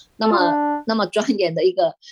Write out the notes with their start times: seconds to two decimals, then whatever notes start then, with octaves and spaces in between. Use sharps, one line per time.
0.23 A4
0.31 F4
0.39 D4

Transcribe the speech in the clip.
那么。那么庄严的一个